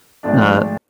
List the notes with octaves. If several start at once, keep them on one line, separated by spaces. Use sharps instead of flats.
G#1 G#2 F3 A3 D4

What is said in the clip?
uh,